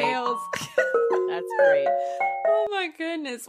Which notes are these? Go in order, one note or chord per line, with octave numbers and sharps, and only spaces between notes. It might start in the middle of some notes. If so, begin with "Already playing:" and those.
A#5
C#6
C5
A#4
F#4
C#5
F5
G5
E5